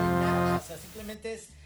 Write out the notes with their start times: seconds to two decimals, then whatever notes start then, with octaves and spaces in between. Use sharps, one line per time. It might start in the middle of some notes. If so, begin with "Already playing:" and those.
Already playing: F2 C3 F3
0.24 D#5